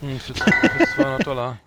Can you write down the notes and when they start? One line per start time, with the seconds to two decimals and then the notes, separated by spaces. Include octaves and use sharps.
0.41 F#6
0.52 B6
0.62 F#6